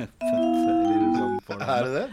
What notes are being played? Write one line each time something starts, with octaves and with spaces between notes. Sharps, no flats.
B3 E5
E4
F5
E4
F5
E4
D#4 G5
B3
F#4 G#5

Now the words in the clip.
født, eller som får Er det det?